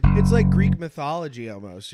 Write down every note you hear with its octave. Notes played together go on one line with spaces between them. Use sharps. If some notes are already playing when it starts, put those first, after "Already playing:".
F#1